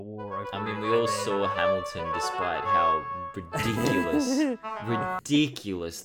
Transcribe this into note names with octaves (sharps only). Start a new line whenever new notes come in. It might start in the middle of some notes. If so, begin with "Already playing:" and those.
B4
C#5
B4
A4
G#4
B4
C#5
D5
C#5
B4
A4
C#5
D5
B4
C#5
A4
F#4
F#4
G#4
A4
C#5
A4
G#4
E4
A3
G#3
F#3